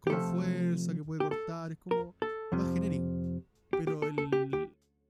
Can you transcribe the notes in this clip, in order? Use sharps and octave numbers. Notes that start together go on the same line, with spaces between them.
G4
C3 F3 A3 A4
G4
A4
A#4
A4
F2 C3 F3
G4
G4
A4
A4
G4
G4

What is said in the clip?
como fuerza, que puede cortar, es como más genérico. Pero el.